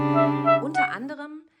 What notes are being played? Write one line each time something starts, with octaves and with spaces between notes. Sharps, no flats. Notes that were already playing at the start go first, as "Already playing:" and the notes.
Already playing: C#3 G3 D4
E5
E5
F#5